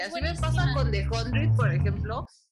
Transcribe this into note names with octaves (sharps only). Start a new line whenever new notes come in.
D#2
B1
C#3
C#2
A#1
A2
C#3
F2
D#1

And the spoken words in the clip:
Así me pasa con The Hundred, por ejemplo.